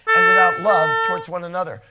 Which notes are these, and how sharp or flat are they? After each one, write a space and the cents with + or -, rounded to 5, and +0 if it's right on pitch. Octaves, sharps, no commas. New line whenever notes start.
A4 +25
A4 +40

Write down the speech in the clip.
and without love towards one another.